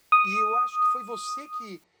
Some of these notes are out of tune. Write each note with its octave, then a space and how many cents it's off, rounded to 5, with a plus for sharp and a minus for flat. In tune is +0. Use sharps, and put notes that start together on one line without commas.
D#6 -5